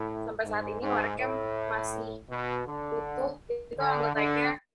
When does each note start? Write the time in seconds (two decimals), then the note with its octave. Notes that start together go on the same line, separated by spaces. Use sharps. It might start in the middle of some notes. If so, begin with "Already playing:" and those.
Already playing: A2
0.43 G#2
0.81 G#2
1.18 A2
2.30 B2
2.66 D3
3.78 D3
4.15 D3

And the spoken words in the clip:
sampai saat ini Warkem masih utuh itu anggotanya